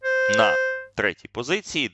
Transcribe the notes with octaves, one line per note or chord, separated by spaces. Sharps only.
C5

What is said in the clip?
на третій позиції.